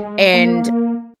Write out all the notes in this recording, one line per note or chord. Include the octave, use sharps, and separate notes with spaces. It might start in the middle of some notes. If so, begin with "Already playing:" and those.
Already playing: G#3
A#3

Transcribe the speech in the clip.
And